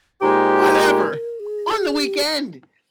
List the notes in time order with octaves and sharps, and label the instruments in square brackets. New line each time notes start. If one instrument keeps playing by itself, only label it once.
[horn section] A#2 G#3 D#4 G4 [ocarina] C5
[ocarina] A#4
G#4
G4